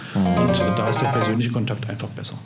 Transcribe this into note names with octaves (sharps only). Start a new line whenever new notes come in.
A#3
G#3
G3
F3
C#3
D#3
C#3
D#3
F3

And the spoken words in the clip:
Mhm. Und da ist der persönliche Kontakt einfach besser.